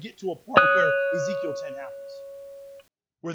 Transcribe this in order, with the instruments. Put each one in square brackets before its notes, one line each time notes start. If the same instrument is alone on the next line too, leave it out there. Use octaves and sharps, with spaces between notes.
[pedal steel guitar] C#5 D#6 F#6